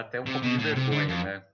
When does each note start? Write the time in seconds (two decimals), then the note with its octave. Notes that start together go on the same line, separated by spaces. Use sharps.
0.26 C3
0.42 B2
0.58 A2
0.75 C3
0.91 D3
1.08 F2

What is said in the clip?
até um pouco de vergonha, né?